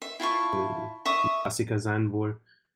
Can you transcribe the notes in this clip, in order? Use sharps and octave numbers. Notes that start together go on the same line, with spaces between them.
E5
E4 F4 A5 C#6
E5 C#6 D#6